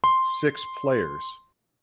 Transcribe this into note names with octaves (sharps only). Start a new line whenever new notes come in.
C6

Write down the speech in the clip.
six players,